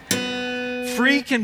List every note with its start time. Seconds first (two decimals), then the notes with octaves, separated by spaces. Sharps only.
0.11 B3